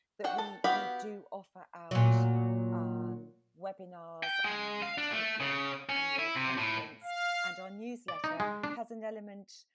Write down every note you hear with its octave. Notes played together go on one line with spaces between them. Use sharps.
F#4 F#5 G5
A4
B3 F#4 G4 F5 B5
A#2 F#3
G5
G#3
F5
D4
A3
C#3
C#4
E4
C3
A2
F5
D5
D#4
G#3
D4